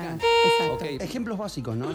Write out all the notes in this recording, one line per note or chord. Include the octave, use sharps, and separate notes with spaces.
A#4